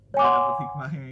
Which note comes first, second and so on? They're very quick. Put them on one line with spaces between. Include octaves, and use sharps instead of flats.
C#5 G#5 D6 F#5 C6